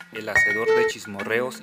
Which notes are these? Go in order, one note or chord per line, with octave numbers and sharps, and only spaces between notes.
A#6 C#7
A4